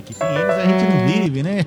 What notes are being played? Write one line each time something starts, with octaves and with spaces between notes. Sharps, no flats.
C#5 E5
B4 D5
C#5 E5
F#3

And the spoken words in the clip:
Que sem eles a gente não vive, né?